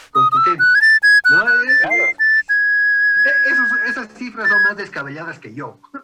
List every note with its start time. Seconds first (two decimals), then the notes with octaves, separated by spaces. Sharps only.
0.15 D#6
0.32 D#6
0.37 E6
0.59 F#6
0.75 G#6
0.82 A6
1.03 G#6
1.25 F#6
1.47 F#6
1.68 A6
1.90 C7
2.20 A6
2.49 G#6
4.45 A6
4.52 G#6